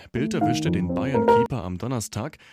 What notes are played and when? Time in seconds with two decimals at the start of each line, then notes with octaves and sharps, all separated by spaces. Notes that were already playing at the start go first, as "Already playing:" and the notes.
0.16 A3
0.41 D#3 F5
0.65 F2
0.89 C4
1.14 A3 A#4
1.28 A#4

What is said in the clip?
Bild erwischte den Bayern-Keeper am Donnerstag,